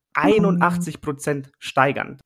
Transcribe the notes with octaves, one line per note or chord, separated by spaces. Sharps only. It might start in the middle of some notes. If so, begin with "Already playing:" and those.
D4
A3
F3